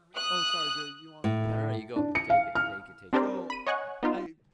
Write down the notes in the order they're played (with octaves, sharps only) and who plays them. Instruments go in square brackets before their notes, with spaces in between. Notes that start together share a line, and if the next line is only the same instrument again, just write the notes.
[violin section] D#6 F#6
[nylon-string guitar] A2
[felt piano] D4
C#7
F5
F6
[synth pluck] C4 D4 G4 A#4 C5 D5
B5 D#7
C#5 D#5 F#5 G#5 C#6 F#6
B3 D#4 F4